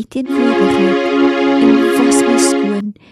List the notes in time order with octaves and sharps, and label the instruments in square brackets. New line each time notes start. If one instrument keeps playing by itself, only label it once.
[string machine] C#4 F4 G#4